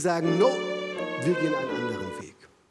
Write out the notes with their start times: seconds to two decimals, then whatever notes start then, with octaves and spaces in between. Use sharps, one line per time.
0.24 F#3 A3 D4 F#4 D5
0.96 F3 A#3 D#4 C#5
1.32 C5
1.69 A3 D4 F#4 B4